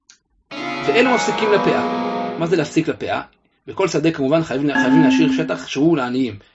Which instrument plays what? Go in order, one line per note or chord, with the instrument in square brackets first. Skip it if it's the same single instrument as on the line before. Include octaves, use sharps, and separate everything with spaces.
[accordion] B3 E5 [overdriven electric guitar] C#4 G#4 [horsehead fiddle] D4 F4
[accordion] F3 A#3 [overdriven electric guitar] F#3 G#3 [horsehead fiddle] E5 [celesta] G#5 F#6 C#7
[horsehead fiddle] B3 G#4 [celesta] B4 B5 G6
[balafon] C4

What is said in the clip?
ואלו מפסיקים לפאה. מה זה להפסיק לפאה? בכל שדה כמובן חייבים, חייבים להשאיר שטח שהוא לעניים,